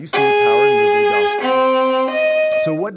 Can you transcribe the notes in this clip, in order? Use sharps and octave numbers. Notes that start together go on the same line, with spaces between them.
G#4
C4
D#5